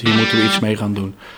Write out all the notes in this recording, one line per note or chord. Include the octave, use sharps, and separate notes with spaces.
D3
A3
G3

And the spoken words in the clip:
Hier moeten we iets mee gaan doen.